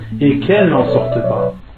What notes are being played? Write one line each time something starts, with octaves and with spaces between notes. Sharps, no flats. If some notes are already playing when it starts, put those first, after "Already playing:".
Already playing: A2
A3
B2
F#3 C#5 E5
B4 D5
B2
A4 C#5
B2 E5
D5
F#3 C#5
B4